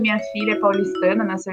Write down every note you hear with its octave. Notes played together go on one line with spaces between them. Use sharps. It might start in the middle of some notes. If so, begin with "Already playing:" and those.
E5
C#5
E4
F#4
F#4
E4